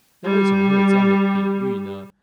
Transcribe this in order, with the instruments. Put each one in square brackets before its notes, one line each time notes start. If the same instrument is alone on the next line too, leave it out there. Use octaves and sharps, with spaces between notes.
[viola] G3 [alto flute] G4